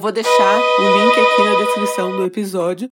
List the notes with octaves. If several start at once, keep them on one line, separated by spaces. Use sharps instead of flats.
B4 D#5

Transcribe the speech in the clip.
vou deixar o link aqui na descrição do episódio,